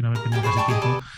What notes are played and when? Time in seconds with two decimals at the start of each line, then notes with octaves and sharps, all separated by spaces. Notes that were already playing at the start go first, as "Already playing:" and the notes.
0.15 A#4 A#5
0.32 G4 E5 G5 G#5
0.43 G#4 C5 B5 C#6
0.57 D5 G5 A5 C#6
0.68 G4 G#4 D#5 G#5
0.82 A4 B4 D5 G#5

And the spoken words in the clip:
y no haber tenido casi tiempo